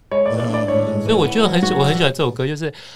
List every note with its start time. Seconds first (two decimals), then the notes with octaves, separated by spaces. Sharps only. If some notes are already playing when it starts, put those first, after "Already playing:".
0.11 G#3 C#5
0.26 D5
0.31 E3
0.40 D5
0.49 D4
0.54 D5
0.68 A2 C#5
0.87 G#3
1.05 E3
1.25 B3
1.43 F#3
1.63 F#4
1.82 D3